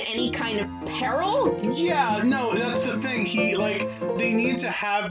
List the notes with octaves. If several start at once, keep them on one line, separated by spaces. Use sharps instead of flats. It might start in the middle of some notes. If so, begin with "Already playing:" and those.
D#3 F4
F2
F2
D#3
F2
D#3
F3 A#4
F3
F3
A2
A2
F3
A2 C5
A2
F3
F3 D5
A2 D5
A2 C5
F3 C5
A#4
C5
F3
A4
F3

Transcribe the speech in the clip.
any kind of peril. Yeah, no, that's the thing. He like they need to have